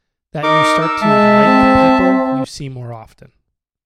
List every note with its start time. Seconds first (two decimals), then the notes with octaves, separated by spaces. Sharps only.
0.43 D#4 A#4 D6
0.81 E6
1.02 G#3 E5 A5
1.45 C4